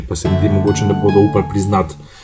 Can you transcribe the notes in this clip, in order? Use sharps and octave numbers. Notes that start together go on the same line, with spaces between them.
F#2 D3 A3 E5
F#5
G#5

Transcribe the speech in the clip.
pa se ljudje mogoče ne bodo upali priznati.